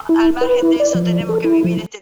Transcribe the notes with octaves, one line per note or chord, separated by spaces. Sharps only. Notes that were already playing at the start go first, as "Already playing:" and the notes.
E4
B4
E4
D5
F3
A4
E4
F3